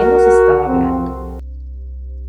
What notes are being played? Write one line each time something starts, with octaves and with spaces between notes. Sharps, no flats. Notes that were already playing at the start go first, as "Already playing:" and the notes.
Already playing: F#4 A#4
F2 C3 F3 C4